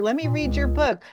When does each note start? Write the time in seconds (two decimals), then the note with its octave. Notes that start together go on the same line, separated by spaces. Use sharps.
0.23 A#2
0.38 C#2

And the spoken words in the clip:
Let me read your book.